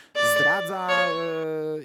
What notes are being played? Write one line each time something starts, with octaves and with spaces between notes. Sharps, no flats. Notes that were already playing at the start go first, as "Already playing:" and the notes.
D5
C#5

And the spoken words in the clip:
zdradza e,